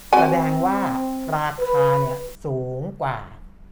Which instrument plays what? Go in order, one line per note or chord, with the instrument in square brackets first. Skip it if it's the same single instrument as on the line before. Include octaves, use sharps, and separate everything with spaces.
[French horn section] C4 [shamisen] F#4 G#5
[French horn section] B4